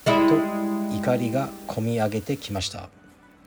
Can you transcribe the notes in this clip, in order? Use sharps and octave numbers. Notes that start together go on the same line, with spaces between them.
G3 G#3 E4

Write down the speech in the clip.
と怒りがこみ上げてきました。